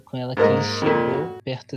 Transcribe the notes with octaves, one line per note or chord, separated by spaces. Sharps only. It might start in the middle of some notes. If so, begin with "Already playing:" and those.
G#2 A#3 A#4 D#5
F2 A#2
F#4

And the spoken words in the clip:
com ela que ele chegou perto